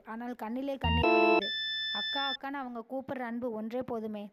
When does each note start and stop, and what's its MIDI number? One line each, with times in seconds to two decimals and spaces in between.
0.84 1.02 40
0.84 1.02 82
1.03 1.39 64
1.03 1.39 65
1.03 1.39 69
1.03 1.39 88
1.42 2.35 93